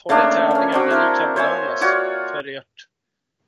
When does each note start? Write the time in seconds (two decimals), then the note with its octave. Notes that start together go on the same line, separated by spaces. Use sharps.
0.09 C#3 A3 A#3 D4
0.51 A#3 C#4
0.72 C4 D4 F#4
0.90 E4 A#4 C5
1.36 C5 C#5 E5 G#5
1.81 F4 F#4 C#5 D5